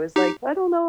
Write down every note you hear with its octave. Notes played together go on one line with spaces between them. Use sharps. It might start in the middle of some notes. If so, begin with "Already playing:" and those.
D#4 G4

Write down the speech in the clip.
was like, I don't know